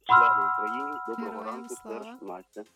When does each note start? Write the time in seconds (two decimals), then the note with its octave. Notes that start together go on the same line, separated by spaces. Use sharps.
0.09 F#5 B5 C6 E6 F6